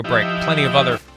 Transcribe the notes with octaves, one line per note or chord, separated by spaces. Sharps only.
F3 D#4 E4 G4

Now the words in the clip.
a break. Plenty of other